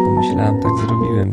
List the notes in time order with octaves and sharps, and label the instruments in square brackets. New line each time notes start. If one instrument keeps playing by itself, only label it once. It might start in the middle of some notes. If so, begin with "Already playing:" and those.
Already playing: [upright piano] F#3 B3 A#5
A5
F#2
A#2 C6
C6
A#3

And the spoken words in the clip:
pomyślałem, tak zrobiłem,